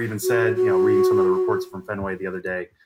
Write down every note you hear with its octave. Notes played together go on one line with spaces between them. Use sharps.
F#4
F#4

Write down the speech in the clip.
even said, you know, reading some of the reports from Fenway the other day,